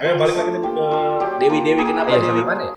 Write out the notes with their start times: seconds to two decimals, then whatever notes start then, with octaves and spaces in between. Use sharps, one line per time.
0.04 F3 F4 F5
0.34 A3 D4
0.62 A#3 G4 G5
0.91 D4 F4
1.20 F#3 G4 G5
1.50 A#3 D4 F4
1.78 A#3 G#4 G#5
2.07 D4 F4
2.37 F#3